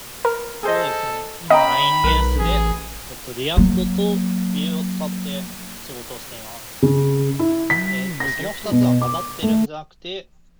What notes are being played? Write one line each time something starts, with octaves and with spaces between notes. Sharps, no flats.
A#4
G#4 A4 C5 D#5
C#4 D#5 G5 A#5 B5
B1 A#4 B4
A1 G#4
F#3 A#3
C#3
E4
B6
A#6
B2
D6
A3